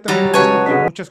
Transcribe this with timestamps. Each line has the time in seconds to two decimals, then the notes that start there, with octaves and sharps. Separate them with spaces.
0.08 F#3 G3 D#4 G4 C#5
0.34 C#3 F#3 G#3 B4 C#5 G#5 A5
0.66 B2 D3 G#4 D#5 B6